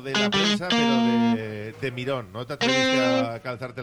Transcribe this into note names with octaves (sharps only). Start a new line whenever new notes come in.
G#3
G3
G#3
A#3
A#3
C4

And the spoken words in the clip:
de la prensa, pero de, de Mirón. ¿No te atreviste a calzarte